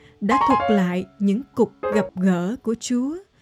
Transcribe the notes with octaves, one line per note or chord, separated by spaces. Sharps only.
G#5 C6
A#5 C#6
G#5 C6
C#5 F5
G#4 C5
A#4 C#5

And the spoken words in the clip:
đã thuật lại những cuộc gặp gỡ của Chúa